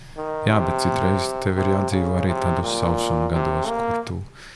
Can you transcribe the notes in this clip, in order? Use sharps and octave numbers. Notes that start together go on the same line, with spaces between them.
D#3
C3
C3
C#3
C3
A#2
C3
A#3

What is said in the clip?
Jā, bet citreiz tev ir jādzīvo arī tādos sausuma gados, kur tu